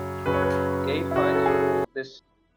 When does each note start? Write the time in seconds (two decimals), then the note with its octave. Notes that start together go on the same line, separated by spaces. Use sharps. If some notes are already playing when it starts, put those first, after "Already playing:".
Already playing: F#2 C#3 F#3 C#5
0.26 F#2 C#3 F#3 B4
0.34 C#5
0.42 B4
1.11 E4
1.16 F#2 C#3 F#3 F#4
1.35 A4
1.46 G#4